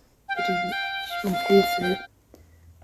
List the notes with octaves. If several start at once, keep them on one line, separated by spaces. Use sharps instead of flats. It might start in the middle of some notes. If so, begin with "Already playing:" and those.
G5
F5
G5
F5
F5
G5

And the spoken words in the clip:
bittet mich um Hilfe,